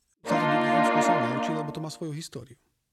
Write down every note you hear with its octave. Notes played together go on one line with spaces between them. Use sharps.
A#3 D4 D#4 F4